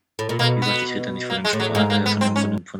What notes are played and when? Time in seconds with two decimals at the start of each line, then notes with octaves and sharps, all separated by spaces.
0.19 A2
0.29 A#2
0.39 B2 A#3
0.62 B3
1.30 A#3
1.44 G#3
1.53 A2
1.60 F#3
1.75 G#2 A#3
1.90 A#3
2.06 B3
2.21 C4
2.36 C#4